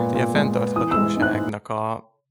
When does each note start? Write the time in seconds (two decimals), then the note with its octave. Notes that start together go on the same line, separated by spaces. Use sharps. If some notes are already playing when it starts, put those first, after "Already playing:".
Already playing: A#2 G#3 B3
0.14 A#2
0.35 G#3
0.55 B3
0.76 E3 D#6
0.91 E6
0.97 G#3
1.17 G#2
1.22 F#6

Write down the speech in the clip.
Ugye a fenntarthatóságnak a